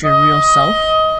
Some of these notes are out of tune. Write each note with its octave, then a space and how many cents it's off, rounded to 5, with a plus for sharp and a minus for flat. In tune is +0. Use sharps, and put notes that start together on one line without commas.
D#5 +20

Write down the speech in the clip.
your real self.